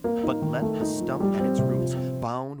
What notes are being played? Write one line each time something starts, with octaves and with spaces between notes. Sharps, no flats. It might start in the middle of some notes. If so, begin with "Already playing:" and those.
A#3
D#4
D#3
A3
D#4
F3
G3
C4
C3
F3
C4